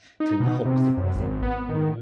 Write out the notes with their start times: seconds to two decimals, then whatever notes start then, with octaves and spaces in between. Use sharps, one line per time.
0.20 D#4
0.40 B2
0.65 C3
0.97 F#2
1.15 G#1
1.43 B3
1.69 D#3